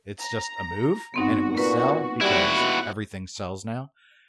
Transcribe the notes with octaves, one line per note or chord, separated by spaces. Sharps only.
A#5
G1 B3 C4 D#4 F#4
A#2 A#3 F#4 B4 C#6
G3 E4 F#4 F#6
B2 B5